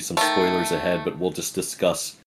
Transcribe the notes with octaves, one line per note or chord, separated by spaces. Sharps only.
D#3 A3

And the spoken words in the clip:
some spoilers ahead, but we'll just discuss